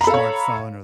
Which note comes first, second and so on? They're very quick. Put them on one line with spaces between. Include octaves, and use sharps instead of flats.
A#5 B5 A4 F5 C#5